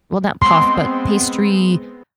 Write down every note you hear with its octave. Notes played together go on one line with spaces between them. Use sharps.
G#3 B3 C4 C6